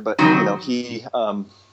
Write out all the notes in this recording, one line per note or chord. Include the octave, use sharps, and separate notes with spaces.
D#3 F#3 D#4 F#4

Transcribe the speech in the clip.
But you know, he um,